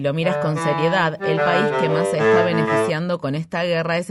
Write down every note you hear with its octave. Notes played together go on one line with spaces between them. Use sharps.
D3
E3
G3
D3
D3
C3
G2
A2
A2
A2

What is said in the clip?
lo miras con seriedad, el país que más se está beneficiando con esta guerra es